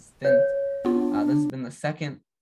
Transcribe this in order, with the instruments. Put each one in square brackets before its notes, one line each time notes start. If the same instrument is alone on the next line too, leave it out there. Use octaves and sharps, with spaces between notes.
[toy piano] C#5
[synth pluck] B3 F4 [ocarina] D4